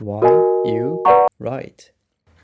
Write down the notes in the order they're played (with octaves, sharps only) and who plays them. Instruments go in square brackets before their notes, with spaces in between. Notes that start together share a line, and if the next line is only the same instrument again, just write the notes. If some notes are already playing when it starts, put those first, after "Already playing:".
[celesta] F#4 A#4 D#5 G#5
B4 D5 F#5 A#5 C#6